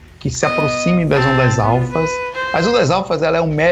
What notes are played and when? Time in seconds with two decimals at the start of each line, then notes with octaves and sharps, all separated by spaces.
0.43 B3 D#5
1.15 C4 A5
1.63 B3 F4
1.91 B4
2.35 C5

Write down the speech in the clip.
que se aproximem das ondas alfas. As ondas alfas, ela é um.